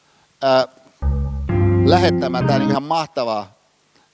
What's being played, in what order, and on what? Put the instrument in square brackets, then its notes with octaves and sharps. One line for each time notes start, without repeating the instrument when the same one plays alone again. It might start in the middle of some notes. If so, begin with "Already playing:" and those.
[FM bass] C#2
[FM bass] G2 [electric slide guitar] F3 C4
[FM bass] C3 [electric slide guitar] G#3 D#4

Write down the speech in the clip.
ää, lähettämä tämä niin ihan mahtava